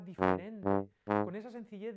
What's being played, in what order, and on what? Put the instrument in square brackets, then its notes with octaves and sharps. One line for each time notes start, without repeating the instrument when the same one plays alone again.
[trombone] F#2
G2
G#2